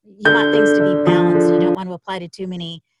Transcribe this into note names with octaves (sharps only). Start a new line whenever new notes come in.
D3 G6
D3
D3
F3
D3